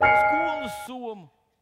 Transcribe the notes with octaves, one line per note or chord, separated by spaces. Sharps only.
D#5 G#5 F6 C7 C#7